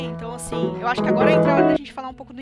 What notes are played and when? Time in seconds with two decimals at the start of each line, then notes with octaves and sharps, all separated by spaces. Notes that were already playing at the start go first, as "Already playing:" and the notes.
Already playing: E3
0.52 E3
0.63 F#3
0.97 E3 G#3
1.09 F#3
1.21 E3 G#3
1.33 E3 G#3
1.45 C#4 E4
1.57 D#4 F#4